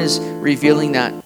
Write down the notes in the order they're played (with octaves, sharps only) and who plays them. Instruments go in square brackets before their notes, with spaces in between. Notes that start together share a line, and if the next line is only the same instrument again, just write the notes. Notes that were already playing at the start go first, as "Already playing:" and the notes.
Already playing: [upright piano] E3 A3 D4 F4
E3 A3 D4 F4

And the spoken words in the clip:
is revealing that